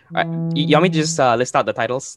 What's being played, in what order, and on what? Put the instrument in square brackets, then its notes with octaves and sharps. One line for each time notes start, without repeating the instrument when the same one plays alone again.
[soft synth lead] E3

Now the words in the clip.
All right, you, you want me to just uh, list out the titles?